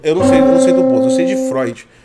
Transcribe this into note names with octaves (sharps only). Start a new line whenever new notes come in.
C4 C5 C#5